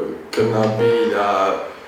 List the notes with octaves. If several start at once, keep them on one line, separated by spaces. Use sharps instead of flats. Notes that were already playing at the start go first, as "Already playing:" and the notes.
A#2
A#4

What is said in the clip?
krvna bilja,